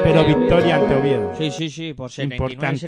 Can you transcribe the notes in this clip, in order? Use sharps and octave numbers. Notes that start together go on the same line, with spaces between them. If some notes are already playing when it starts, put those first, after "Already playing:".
Already playing: D#3 F#3
G#3
B3
F#3 A#3
G#3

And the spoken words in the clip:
Pero Oviedo. victoria ante Oviedo. Sí, sí, sí, por Importante.